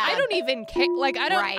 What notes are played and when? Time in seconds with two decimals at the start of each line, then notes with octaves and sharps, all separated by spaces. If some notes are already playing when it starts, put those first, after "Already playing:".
0.08 D5
0.32 E5
0.76 F4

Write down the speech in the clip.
i don't even care like i don't Right.